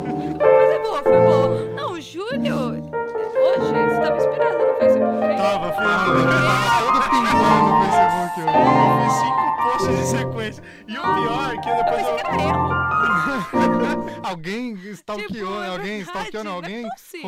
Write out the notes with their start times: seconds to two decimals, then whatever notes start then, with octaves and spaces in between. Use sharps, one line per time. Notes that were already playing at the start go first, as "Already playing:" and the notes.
Already playing: D#2 D3 G3
0.40 D5
0.43 A4 C5
1.06 A#1 A2 F3 A4 C5
2.30 D#2 D#3 A#3 D4
2.93 A#4
3.15 A4
3.35 C5
3.48 A#4
3.56 D#2 D3 A3 A4
3.74 A#4
3.91 F5
4.01 D#5
4.10 D5
4.18 A4 C5
4.39 A#4 D5
4.53 D5
4.59 A4 C5
4.80 A2 A3 C4 C5 D#5
5.01 D5 F5
5.22 D#5 G5
5.43 D#5 G5
5.63 D#5 G5
5.78 F6
5.85 C6 D#6
5.99 D6
6.05 D2 C3 F3 C6 D#6
6.26 D6 F6
6.47 C6 D#6
6.67 A#5 D6
6.88 C6 D#6
7.09 A#5 D6
7.29 G2 D#3 A3 D4 A#5 D6
7.42 A#5
7.50 A5 C6
7.71 G5 A#5
7.92 F5 A5
8.47 A5
8.54 D2 C3 D#3 A3 D4 D#5 G5
8.67 C6
8.75 G5 A#5
8.97 G5 A#5
9.07 C6
9.16 G5 A#5
9.38 A5 C6
9.58 A#5 D6
9.79 G1 F2 C3 G3
11.04 D#2 D3 G3 A#5 D6
11.58 G5
11.66 F5 A5
11.78 F5
11.87 D#5 G5
12.07 D#5 G5
12.24 C6
12.28 F1 F2 D3 G3 G5 A#5
12.45 D6
12.49 A5 C6
12.70 D6 F6
12.91 D#6
13.00 F6
13.09 C6 D#6
13.53 A2 F3 A#3 D4 A#5 D6